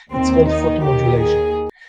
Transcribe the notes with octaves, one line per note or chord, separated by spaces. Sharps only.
D#2 D#3 C4
D#4
D#2 D#3 G4
G#4